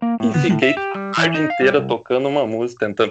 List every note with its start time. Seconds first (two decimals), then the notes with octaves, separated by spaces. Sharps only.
0.02 A#3
0.20 A2
0.34 B3
0.51 A2
0.62 E5
0.77 G4
0.95 G3
1.17 E3
1.34 D#4
1.50 F5
1.62 G3
1.78 C2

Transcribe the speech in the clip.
E fiquei a tarde inteira tocando uma música, tentando.